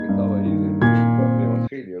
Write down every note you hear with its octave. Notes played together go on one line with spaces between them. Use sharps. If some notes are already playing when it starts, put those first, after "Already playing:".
Already playing: A#3 D#4 G#6
G2
D#3
A#2 G#6
C4